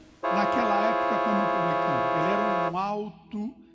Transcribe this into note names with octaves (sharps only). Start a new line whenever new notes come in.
E4 F4 G#4 C5 C#5